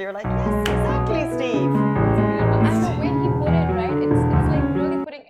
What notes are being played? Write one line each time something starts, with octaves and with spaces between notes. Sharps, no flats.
B1
G#3
B1
B2
E4
B3
C#3
G#3
A1
G#3
A1
A2
E1
C#3
E1
E2
F#3
D3
E1
D2
C#4
F#3